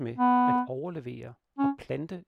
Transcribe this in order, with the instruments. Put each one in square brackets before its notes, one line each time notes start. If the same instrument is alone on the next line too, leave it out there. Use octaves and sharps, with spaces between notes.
[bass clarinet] B3
C#4